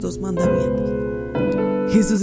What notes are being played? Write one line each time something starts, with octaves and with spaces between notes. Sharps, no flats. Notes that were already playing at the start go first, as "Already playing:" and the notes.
Already playing: C#2 B2 G#3
C5
C#2 B2 G#3 B4
D3 G3 B3 E4 B4
A4